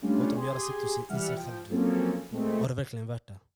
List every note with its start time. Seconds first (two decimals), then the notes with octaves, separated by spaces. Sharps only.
0.02 G3 A3 C#4 D4 F4
0.34 G4 G#4 G#5 C6
1.09 E3 G3 E5 F#5 F6
1.32 F3 G5
1.70 F3 F#3 A#3 C4 C#4 A4
2.30 A#2 G#3 A3 C4